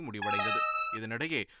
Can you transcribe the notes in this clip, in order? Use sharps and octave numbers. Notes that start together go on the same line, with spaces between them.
G#5
E6
D#5
E6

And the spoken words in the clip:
முடிவடைந்தது. இதனிடையே